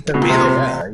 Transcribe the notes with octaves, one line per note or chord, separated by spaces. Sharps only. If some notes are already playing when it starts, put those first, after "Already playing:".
B2
A#2
C3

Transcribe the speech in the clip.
¿Qué pedo, güey?